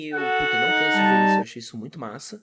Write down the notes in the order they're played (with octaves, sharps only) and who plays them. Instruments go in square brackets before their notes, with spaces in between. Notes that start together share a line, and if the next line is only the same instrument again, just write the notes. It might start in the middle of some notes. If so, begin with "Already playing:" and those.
[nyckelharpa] F#4 A4 [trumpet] F#5
[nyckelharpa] D#4
[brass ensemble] G3 A5